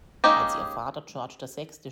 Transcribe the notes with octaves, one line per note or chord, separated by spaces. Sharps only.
G#3 A#3 C#4 D#4 G4